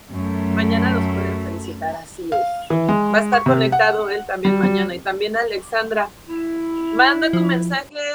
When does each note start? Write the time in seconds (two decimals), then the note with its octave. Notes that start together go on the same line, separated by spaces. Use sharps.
0.12 F#2 A3
2.32 F5
2.70 E3
2.89 G#3
3.32 C#6
3.46 C3
3.72 F#5
4.45 G3
4.63 G3
6.28 E4
7.33 F3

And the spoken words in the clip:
Mañana los pueden felicitar, así es. Va a estar conectado él también mañana y también Alexandra. Manda tu mensaje